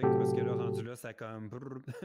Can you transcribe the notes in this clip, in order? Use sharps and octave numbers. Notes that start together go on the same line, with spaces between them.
A2 C3 F#3 F#4 G4 A4